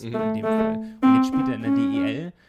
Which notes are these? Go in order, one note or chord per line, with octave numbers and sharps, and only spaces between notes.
A3
A3
C4
C4
C#4